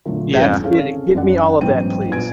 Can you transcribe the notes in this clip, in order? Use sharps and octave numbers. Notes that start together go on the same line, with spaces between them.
A#2 D3 F#3 A3
F2 G#2 C#3 G3 D4
C4 C#4 G#4 A4 F5
F#2 D4 D5 F#5
A1 G#2 F#3 B3 G5 D#7
G2 A#2 B3 G#5 G#6 D7